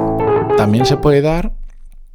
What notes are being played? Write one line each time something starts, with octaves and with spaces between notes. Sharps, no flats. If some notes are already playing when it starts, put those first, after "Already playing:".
Already playing: A2 E3 A3 C#4 E4
A4
G#4
A4
G#4
G4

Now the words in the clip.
También se puede dar